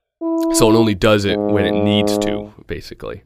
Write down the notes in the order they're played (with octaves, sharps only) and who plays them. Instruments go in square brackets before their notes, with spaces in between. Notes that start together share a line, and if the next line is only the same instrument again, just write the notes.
[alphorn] E4
G#2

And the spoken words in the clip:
So it only does it when it needs to, basically.